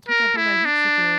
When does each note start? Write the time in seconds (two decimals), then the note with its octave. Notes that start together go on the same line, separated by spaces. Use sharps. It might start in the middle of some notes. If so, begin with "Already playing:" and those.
0.08 A#4
0.37 E4
0.65 D4